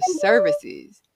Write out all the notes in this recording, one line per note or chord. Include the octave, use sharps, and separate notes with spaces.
F#5
F#4
D#4
D5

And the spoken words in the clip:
services.